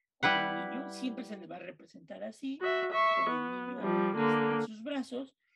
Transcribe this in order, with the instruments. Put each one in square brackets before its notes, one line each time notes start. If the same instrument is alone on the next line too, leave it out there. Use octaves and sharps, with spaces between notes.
[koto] G3 E4 B4 F#5
[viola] F#4 E5
E5 C#6
B3
F3 G3
D3 A#3